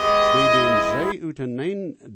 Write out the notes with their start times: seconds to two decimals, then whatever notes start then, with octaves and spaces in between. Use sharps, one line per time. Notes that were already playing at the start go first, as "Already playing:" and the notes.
Already playing: G#3 B3 G4 D#5
0.37 G#3 B3 E4